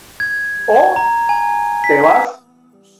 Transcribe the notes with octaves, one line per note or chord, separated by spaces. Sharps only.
G#6
A#5
G#5
B6